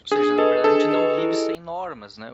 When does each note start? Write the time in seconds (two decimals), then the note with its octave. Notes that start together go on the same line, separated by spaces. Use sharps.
0.12 D4 G#4
0.38 G4 A4 B4 D#5
0.64 D4 A4
0.91 G4 B4 D#5
1.18 E4